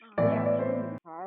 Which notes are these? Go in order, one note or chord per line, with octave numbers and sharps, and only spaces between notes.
A2 E3 B3 D5
E5
D5
C5